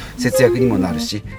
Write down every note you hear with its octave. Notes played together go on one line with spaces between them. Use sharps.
B3
C5
F4
G4
C4
A#3